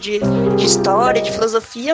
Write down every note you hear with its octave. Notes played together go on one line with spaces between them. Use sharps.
C3 G3 C#5
A#4
G#4
G4
F4
G4
D#5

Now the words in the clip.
de, de história, de filosofia,